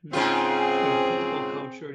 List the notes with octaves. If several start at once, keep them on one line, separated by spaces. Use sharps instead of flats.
G#2 C#3 C4 F4 G#4